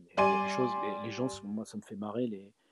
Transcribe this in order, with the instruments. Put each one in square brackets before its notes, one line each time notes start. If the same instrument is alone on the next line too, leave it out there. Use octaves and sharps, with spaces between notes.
[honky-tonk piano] G3 D5 G#5 C6 D#7